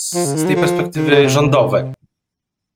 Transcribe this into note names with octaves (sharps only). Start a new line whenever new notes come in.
F3
C#3
D#3
F#3
F3
D#3
C#3
C3
C3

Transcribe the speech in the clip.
z tej perspektywy rządowej?